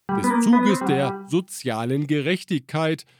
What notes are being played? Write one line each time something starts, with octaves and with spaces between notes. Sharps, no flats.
G3
B3
A#3
B3
B3
C4
G3
F#3
G3